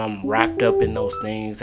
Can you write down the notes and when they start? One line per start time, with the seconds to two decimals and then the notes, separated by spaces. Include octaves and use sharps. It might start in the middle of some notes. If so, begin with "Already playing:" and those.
0.24 C#4
0.38 E4
0.57 G4
0.69 G4
0.83 E2
0.96 B4
1.13 E6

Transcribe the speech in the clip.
I'm wrapped up in those things,